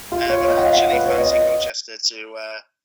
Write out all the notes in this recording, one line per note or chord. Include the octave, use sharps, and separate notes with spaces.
F4
C#5
D#5
F#5
F5
B4
C#5
D#5